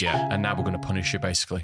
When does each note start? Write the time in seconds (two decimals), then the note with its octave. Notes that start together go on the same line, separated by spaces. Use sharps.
0.06 A#5
0.14 C#3 E5 G#5
0.58 C#3